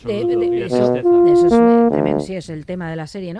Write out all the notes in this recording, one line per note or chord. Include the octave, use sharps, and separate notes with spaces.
F4
B2
F4
A#3
D2